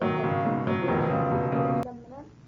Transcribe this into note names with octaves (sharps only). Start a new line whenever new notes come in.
B2 D#3 F#3
G#1 C#3
G#2 B2
F#3
F3
F1 B2 D#3
C#3 F3
F1 B2
C#3 A#3
B2